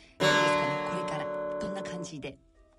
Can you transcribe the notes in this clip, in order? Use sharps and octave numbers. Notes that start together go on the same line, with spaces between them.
D3 F#3 A#3